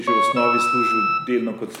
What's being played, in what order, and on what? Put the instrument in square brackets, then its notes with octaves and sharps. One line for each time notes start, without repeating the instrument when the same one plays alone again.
[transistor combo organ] C#5
E6